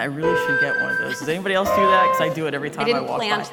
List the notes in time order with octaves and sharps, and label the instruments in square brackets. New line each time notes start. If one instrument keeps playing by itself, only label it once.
[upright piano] A4 B4 [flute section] G6
[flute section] C5 C6 [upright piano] D5 D#5 F5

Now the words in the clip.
I really should get one of those? Does anybody else do that? Because I do it every time I, didn't I walk plant by.